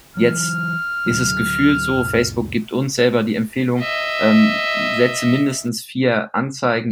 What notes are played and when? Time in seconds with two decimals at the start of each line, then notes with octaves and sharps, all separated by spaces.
0.17 E3 F#3 F6
1.06 D2 F#3
1.94 C2 F2 A2
3.79 D#5 E5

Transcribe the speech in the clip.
Jetzt ist es gefühlt so, Facebook gibt uns selber die Empfehlung, ähm, setze mindestens vier Anzeigen